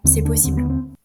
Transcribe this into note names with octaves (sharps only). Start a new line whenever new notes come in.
D#2 D3 C4
D4
D#2 D3 C4
B3
C4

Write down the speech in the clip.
C'est possible.